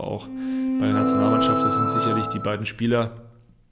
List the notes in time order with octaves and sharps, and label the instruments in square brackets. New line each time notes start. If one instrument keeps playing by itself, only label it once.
[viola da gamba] C4
[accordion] D3 E3 [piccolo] E6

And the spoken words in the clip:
auch bei der Nationalmannschaft. Das sind sicherlich die beiden Spieler,